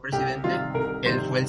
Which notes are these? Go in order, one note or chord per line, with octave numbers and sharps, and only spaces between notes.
C2 G4
C3 D#3 G3 F4
C2 A#4
C3 D#3 G3 C5